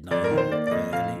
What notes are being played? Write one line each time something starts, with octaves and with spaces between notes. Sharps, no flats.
F2 D5
A#4
D#3
C5
A#3 D5
D5
F2 D#5
F2 F5